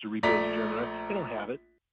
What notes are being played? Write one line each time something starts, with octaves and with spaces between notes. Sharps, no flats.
A#1 A3 D5 A#5 B6